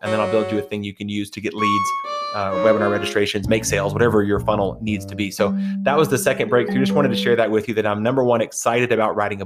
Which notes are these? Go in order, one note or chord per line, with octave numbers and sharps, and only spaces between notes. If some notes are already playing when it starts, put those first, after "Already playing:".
F#3
C#6
D5
D#4 C#5
G#3 F4
A#1 C#4
G1 C3 G3
A#1
G2
G3
G#4
G3
B4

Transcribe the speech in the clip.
And then I'll build you a thing you can use to get leads, uh, webinar registrations, make sales, whatever your funnel needs to be. So that was the second breakthrough. Just wanted to share that with you that I'm number one, excited about writing a